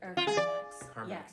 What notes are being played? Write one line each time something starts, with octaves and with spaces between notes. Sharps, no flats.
F4
G#4
D5